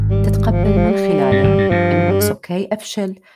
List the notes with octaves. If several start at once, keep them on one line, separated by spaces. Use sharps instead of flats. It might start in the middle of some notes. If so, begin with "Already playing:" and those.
Already playing: G#1 G#2
G3
F3
G3
F3
G3
G2
G#1 G#2
G2
G2 F3
G3
G#3